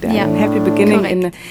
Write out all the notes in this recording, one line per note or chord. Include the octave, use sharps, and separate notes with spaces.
A2 D4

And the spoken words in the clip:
Dann. Ja. Ein Happy Beginning in,